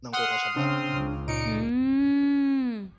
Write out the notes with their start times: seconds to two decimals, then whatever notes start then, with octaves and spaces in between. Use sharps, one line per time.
0.13 F#5 C6 D#6 F6
0.56 C#3 C4 D4
0.90 C#2 C#3
1.28 A#2 D#4 C#7 D7